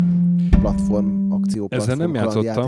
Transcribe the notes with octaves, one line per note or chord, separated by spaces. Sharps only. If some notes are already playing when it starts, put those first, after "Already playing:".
Already playing: F3
G3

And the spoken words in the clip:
platform, akció Ezzel nem platform játszottam.